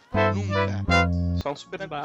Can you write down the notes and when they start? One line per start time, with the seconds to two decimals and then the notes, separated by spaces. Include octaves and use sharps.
0.14 G2 B3 E4 A4 C5 E5
0.51 E4 B4 D5
0.88 F2 G3 C4 F4 B4 F5